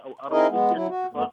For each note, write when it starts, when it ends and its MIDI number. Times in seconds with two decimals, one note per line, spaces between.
0.31 0.47 60
0.31 0.47 63
0.31 0.47 64
0.31 0.47 68
0.31 0.47 70
0.31 0.47 75
0.49 0.72 56
0.49 0.72 59
0.73 0.87 54
0.73 0.87 64
0.89 1.07 66
1.13 1.23 42
1.13 1.23 57
1.13 1.23 59